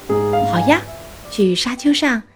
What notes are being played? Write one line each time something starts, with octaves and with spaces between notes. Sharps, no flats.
G#2 G#4
F5
G#2
G#5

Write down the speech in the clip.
：“好呀，去沙丘上